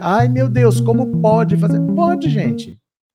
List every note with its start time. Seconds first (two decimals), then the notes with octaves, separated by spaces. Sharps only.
0.19 B2
0.38 B2
0.57 B2
0.76 A#3
0.94 A#3
1.13 E3
1.32 E3
1.51 E3
1.70 C#4
1.89 G3
2.07 C#4
2.26 D3
2.44 A#3